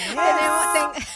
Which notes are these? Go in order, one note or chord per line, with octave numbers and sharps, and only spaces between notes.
F4 G#4 D#6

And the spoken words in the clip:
tenemos, ten-